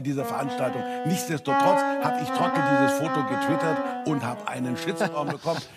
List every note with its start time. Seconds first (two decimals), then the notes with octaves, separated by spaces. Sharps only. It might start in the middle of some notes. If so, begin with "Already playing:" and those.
0.18 A#3
0.44 B3
0.60 C4
0.70 B3
1.47 C#4
1.64 D4
1.74 C#4
2.00 B3
2.26 C4
2.33 B3
2.41 C4
2.52 C#4
3.03 C4
3.30 C#4
3.45 C4
3.56 C#4
3.72 C4
3.82 B3
4.08 A#3
4.21 A3
4.34 G#3
4.48 F#3
4.59 E3